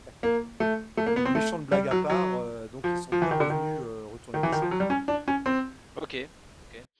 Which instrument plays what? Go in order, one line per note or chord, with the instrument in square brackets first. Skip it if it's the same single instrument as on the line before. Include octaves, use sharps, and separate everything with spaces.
[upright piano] A#3
A3
A3
A#3
B3
C4
A3
G3
F#3
F#3
F3
F3
E3
D#3
D3
D#3
D#3
E3
D#3
F3
F#3
G3
C#4
D4
C#4
C4